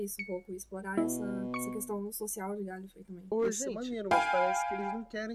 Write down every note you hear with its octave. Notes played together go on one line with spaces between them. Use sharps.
C#7
B2 E4
C#6 C#7
F5 G5 G#5 B5